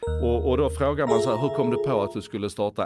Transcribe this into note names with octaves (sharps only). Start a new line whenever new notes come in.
D#2 A#4
F4 G#4 A4 E5 A#5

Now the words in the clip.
Och, och, då frågar man så här, hur kom du på att du skulle starta